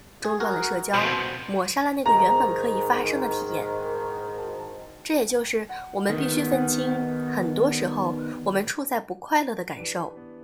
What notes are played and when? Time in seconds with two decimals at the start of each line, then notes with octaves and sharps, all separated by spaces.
0.25 G#4
0.40 F#4 A#4
0.94 F2 B2 C5
2.06 G#2 D#3 A#5
6.09 D#3 B3